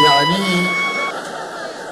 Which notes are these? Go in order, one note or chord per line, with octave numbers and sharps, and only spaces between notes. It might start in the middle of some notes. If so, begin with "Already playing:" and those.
Already playing: B5
C#6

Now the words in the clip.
יעני...